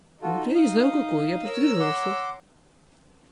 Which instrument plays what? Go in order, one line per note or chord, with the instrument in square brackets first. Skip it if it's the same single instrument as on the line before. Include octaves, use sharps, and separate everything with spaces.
[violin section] D#4 [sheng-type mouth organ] F4 F#4 A4
[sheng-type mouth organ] F5 D#6
[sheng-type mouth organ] A#4 [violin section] C#5 A#5 E6
[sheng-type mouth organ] F#5 C6 D6